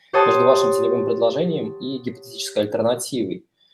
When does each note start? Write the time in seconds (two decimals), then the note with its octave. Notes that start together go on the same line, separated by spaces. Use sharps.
0.13 G4 C5 C#5 F#5 A5 D#6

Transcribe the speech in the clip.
между вашим целевым предложением и гипотетической альтернативой.